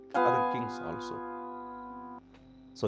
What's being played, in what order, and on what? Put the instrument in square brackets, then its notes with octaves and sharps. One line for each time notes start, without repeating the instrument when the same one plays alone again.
[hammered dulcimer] B3 F4 F5 G#5